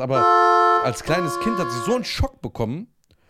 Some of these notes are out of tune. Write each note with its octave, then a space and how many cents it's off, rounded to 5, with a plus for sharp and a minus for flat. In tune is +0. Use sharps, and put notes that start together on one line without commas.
F4 +15 A4 +0
F4 +0 C#5 +15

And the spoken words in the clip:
Aber als kleines Kind hat sie so einen Schock bekommen